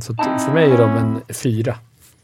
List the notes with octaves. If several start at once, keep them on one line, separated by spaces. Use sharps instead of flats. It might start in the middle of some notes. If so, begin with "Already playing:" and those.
C4 D#4 E4 A5
C#4